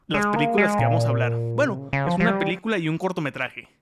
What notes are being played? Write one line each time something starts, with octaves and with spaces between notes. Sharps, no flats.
G#3
A#3
G#3
A#2
C3
C#3
C#3
F3
F3
G3